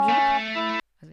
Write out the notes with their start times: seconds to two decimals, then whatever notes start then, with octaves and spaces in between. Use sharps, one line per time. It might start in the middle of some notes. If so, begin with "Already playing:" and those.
Already playing: C#4
0.09 A3
0.55 E4